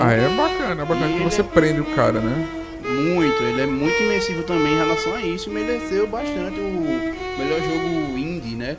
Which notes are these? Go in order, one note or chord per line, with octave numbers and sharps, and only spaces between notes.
F#4
F4
E4
D#4
E4
G#4
A4
A#4
A4
D#4
D4
D#4
E4
F#4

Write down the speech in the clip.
Ah, é bacana, é bacana E que você é- prende o cara, né? Muito, ele é muito imersivo também em relação a isso e mereceu bastante o melhor jogo indie, né?